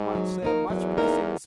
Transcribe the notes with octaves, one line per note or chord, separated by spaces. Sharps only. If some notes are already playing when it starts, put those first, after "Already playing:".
Already playing: G#2
F#3
A#3 D#4 A#4
E2 F#3
A#3 D#4 A#4